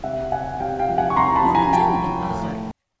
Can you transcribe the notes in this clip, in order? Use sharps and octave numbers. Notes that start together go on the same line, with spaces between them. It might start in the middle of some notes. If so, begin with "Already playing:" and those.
C3 E5 F#5
C3 F#5 G#5
C3 F5 G5
F5 G5
F3
F#5 G#5
C#6
C3 A#5 C6
A5 B5
F3
G#5 A#5
F3 G5 A5
F3
A2